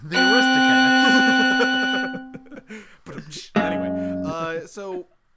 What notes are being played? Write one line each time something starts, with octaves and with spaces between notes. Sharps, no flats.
C4 F#6
F#2 G#3